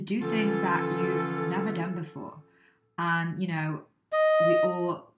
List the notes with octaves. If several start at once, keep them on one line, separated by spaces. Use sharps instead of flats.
D3 E3 F3 C#4 F4 A4
D#5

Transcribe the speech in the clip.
do things that you've never done before. And, you know, we all